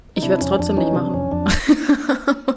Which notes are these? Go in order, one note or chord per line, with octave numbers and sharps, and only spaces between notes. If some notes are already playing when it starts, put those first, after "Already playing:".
D#4
C3 D4 E4
F2 C#4
F2 D4
E3 C#4 D#4
C3 D4
F2 C#4
F2 D4